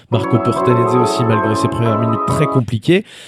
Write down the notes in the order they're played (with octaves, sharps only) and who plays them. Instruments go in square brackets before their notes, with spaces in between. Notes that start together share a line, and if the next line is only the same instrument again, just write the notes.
[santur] F#3 C#4 E4
C#5
E5
E5
F#3 C#4 E4 C5
A4
G#4
A3 C#4 E4 G#4
A4
C5
A3 C#4 E4
G#3 C#4 E4 E5
D#5
G#3 C#4 E4 C#5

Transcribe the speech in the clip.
Marco Portanese aussi, malgré ses premières minutes très compliquées.